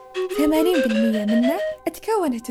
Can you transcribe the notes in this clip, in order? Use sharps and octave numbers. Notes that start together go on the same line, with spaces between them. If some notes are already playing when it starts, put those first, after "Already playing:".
F#4
F#4
G#4
A4
C5
C5
C#5
D#5
D#5
E5
D#5